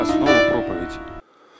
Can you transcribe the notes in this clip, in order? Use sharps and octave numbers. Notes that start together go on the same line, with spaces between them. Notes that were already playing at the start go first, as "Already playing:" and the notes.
Already playing: D4 E4
D#4 F4
E4 F#4 D5